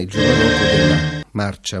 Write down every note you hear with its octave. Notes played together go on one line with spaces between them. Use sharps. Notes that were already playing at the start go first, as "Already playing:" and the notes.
D#2 D3 C5 G6 G#6 A#6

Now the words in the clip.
il giorno dopo, della marcia